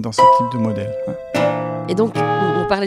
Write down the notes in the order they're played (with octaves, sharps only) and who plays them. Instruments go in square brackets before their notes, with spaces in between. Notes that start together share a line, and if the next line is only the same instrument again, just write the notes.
[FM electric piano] C5 E5 [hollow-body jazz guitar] B5
[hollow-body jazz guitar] A#2 E3 D4
[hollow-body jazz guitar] A#2 [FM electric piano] D#3 [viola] G#4